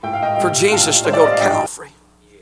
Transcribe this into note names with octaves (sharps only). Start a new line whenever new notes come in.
A2 G5
F5
D#5 G5
G3
A2 F5 A5
G3 C5
D5
D#5
F5
G2 D#5 G5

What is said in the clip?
for Jesus to go to Calvary.